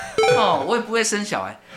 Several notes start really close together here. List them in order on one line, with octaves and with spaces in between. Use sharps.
A4 G5 B4